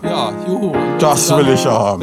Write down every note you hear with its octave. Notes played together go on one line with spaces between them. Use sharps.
F3 G#3 D#4 G#4
F3 A#3 D4 F4 G#4
F3 C4 D#4 G4